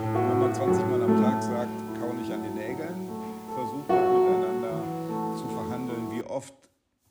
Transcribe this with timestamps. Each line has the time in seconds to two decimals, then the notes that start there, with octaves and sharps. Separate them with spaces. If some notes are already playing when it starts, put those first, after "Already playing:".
Already playing: A2
0.15 F#4
0.28 A2
0.41 F#4
0.67 A2 F#3
1.08 A3 A4
1.48 F#3
1.88 E4
2.28 F#3
2.68 F#3
3.08 A3
3.48 A4
3.89 F#3 F#4
4.29 F#3
4.70 E3
5.09 A3
5.49 A3
5.89 E4